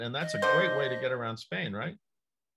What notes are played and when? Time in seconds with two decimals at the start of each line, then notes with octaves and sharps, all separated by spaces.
0.21 D#5
0.42 D3 C5